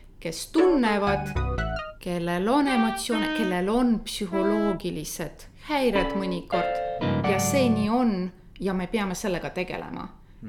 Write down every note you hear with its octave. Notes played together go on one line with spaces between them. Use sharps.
D4 E4 F#4 A4 C#5 D5
A4
D2 G3 F#5 G#5 D#7
C2 G2 F#4 B4 D#6
A1 E5 F#5 F#6
D#5 F6
G4
D#4
E4
C#4 A4 D5 B5
A4 C5 D5 F5
G2 C#3 F3 A#3 D#4 B4
C#2 G#2 F#3 A4 D5 F#5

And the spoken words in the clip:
kes tunnevad, kellel on emotsioone, kellel on psühholoogilised häired mõnikord mm -hmm. ja see nii on ja me peame sellega tegelema mm.